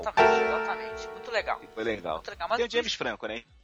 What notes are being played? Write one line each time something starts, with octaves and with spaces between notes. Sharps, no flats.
A3 F#4 A#4 E5 G5 A5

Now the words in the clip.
Exatamente, exatamente. Muito legal. Ficou legal. Muito legal. Mas Tem o James Franco, né?